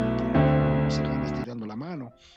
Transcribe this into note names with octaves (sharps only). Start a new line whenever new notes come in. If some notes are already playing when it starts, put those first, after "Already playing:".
Already playing: B1 B2 A3 E4
D2 D3 A3 C4